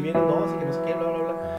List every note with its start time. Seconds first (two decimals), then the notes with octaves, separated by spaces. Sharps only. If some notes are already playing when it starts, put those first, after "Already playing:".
Already playing: F#3
0.15 E3